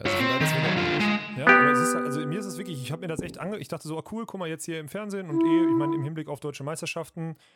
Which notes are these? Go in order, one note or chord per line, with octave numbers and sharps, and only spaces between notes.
F4 C#5
C4
D#3
D#3 F#3
D3 F4
G#3
B3 G4
E4